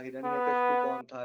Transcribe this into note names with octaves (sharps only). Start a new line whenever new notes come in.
B3